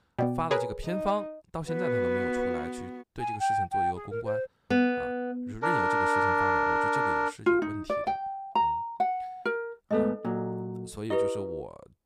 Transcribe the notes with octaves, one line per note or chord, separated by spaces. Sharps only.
B2 B3 D5 G5
G#4 A#4 B4 C#5
D#4
B3 F#4 B4
G#5
G5
G5
G#4
A#4
C5
B3
D4 A#4
F4
D#4
D5
G5
A#5
F#5
A#4
G#2 A3 B3 A4 D#5
A#2 F#3
E4 G4 B4 D#5